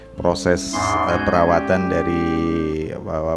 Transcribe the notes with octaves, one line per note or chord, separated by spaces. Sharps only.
G3 C#4
E2 G#2 D4 D#4 E5 C6
G#3 C#4 F#4 D5 G#5 G6
G4